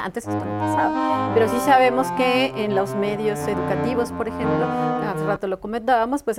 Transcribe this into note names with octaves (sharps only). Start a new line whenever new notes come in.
G#2
G#2
D#4
D#4
C4
G#2
G3
C4
C3
C3
F3
C4
C3
C3
C3
C3
D3
D3
F2
D3
F2
F2
F2
F2
D#3
B3
D#3
D#3
D#3